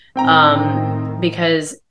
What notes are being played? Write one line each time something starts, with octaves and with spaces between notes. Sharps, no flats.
A2 D#3 C4 G5 A#5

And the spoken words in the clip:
um because